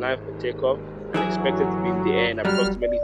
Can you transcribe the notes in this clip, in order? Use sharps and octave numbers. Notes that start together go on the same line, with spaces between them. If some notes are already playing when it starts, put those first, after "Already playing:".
E3 F#3 E4 G#4
F#3 G3 F6